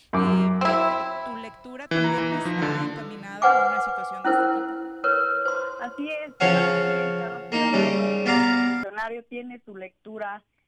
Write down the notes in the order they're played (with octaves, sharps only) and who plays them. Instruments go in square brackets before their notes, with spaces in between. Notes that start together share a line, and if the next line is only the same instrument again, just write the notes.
[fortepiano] F#2 D6
[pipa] C4 E4
[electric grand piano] E3
A#5
E3
D#4
F3
D3
[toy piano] B4 C5 F#5 G#5 D6
C#4 E4 A#4 C5
A#4 B4 C#5
C5 C6
[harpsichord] C#3 F3 C#5 F5 F#5
A#3 D#4
C#3 G3
B3 D5 F5 A#5 D6